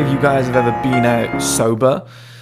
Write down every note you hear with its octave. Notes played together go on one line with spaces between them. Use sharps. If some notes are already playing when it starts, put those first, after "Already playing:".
Already playing: C2 A#2 F3
G#5
F5
C#2 C#3 F3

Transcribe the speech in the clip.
of you guys have ever been out sober